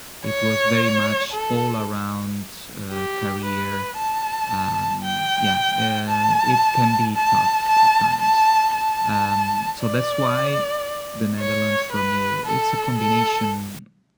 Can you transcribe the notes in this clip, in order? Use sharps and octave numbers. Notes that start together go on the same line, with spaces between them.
C#5
A4
G4
B4
A5
G5
A5
A5
A5
A5
A5
D5
C#5
B4
A4
A4